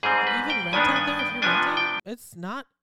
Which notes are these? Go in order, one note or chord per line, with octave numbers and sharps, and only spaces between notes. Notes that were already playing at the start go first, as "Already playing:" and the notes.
G#2 G3 C4 G#4
B4
G5
G2 D#3 B3 D4 G#5
G#5
G5
C3 F3 B3 D4 G#5
G5